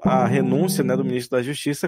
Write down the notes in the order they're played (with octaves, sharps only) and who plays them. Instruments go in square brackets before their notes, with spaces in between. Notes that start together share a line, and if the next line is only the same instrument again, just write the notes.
[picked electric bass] D#3 F#3 G3